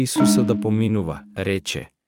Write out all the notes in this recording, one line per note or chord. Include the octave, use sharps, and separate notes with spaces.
G#3 D4 D#4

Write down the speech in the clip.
Исуса да поминува, рече,